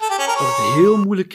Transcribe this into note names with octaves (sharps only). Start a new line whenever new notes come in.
A4
G4
C#4
A#4
C#5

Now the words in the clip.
dat het heel moeilijk